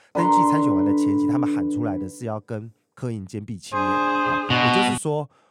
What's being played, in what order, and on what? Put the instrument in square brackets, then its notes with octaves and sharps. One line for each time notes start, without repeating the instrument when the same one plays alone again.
[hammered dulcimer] D3 B4 A#5 C6
[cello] D4 G#4 [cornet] C5
[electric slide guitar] B2 [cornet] F#4